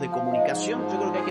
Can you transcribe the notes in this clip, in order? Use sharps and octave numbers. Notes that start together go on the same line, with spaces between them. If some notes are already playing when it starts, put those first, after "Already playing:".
Already playing: F3
F5
F5
G#2 D#5
F3
G#4